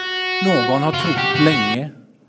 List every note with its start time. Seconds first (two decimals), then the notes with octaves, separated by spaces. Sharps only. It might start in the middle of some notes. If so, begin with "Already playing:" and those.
Already playing: F#4
0.94 F4
1.01 F#4
1.18 G4
1.35 F#4